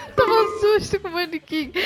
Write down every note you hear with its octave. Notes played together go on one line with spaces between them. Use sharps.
G#4
F#4
A4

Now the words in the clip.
Tava um susto com o manequim.